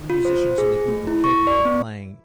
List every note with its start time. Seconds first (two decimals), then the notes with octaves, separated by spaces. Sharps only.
0.10 F4
0.25 C5
0.58 G#4
0.88 A3
1.07 E4
1.24 C#6
1.47 D5
1.65 B3